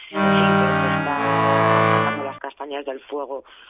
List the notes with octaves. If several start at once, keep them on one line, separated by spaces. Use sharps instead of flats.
G2 D#3 G3
C#4
A2 E3
D4